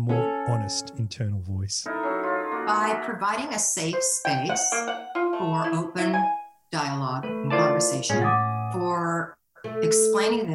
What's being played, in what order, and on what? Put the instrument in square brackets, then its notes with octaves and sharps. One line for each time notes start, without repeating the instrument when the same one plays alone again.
[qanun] C#4 A4
[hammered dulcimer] D#4 E4 A4 A#4
F#3 C#4
F4
A#3 F#4
E5
[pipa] C5
G5
F#5
A#3
F#5
F4
A3
E4
E4
G#5
[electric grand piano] A3 [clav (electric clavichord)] B4
[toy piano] E4 A#4 C5 [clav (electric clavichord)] F4 D5 A5
[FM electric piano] A2 [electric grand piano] G#3 F4 [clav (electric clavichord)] C#4
[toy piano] F#5 G#5 D6 [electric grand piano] D#6 A6
[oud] A3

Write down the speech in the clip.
more honest internal voice? By providing a safe space for open dialogue and conversation, for explaining